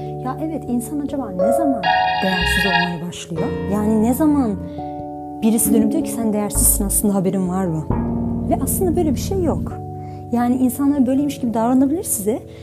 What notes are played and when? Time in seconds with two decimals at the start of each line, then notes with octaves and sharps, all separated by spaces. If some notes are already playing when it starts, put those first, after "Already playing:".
1.39 C#5 E5 F5
1.83 E5 F#5 G#5 A#5
2.41 B1
2.65 F5
3.36 F2 D3 A#4
5.65 G#3 C#4 D4
6.55 G#1
7.90 D#1 A#1 C3 A#3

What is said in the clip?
ya evet insan acaba ne zaman değersiz olmaya başlıyor? Yani ne zaman birisi dönüp diyor ki sen değersizsin aslında haberin var mı? Ve aslında böyle bir şey yok. Yani insanlar böyleymiş gibi davranabilir size